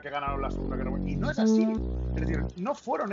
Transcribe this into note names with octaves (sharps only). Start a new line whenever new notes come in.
F#1
A3
B1